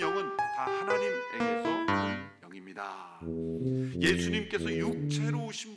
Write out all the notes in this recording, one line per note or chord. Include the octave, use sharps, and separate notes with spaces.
G4
G#5
G4
B4
A#3
E4
G2
E2
C3
F2
E2
D3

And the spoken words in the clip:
영은 다 하나님에게서 온 영입니다. 예수님께서 육체로 오신